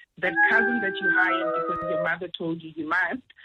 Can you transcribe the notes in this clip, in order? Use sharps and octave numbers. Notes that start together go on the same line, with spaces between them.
E4 G5 G6
G#5 G#6
G4
G5 G6
E4
G4
E4 G5 G6
F#5 F#6
E4
E5 E6
B4 D#5 D#6
E5 E6
E4
D#5 D#6
C5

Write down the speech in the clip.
that cousin that you hired because your mother told you you must